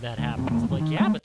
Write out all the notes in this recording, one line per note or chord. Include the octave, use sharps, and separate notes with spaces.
D2
F1 A#1 C3
D2 G2 A#3
G#1 F#2 E3
D#3
G#3 A3